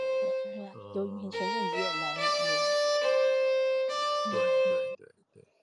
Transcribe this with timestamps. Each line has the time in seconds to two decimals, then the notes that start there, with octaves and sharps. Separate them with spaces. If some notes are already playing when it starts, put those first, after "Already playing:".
Already playing: C5
1.32 A#4
1.75 E5
2.18 D5
3.04 C5
3.90 D5
4.33 C5